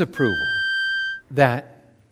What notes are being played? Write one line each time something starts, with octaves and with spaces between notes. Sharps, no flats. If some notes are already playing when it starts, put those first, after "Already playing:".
G6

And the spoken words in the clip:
approval that